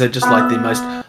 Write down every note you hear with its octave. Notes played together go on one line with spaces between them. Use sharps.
B3
E5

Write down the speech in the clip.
are just like the most